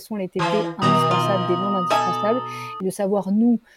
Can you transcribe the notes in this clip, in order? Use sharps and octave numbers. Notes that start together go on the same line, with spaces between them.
E3
B2 D#3 A#5 D#6
F4
D#4 A4 E5 G#5